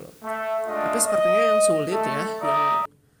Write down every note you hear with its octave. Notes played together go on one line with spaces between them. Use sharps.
A3
G#3 A3 D4 F4 D#5
D#5
A3 A4
D5 E5 A#5 D#6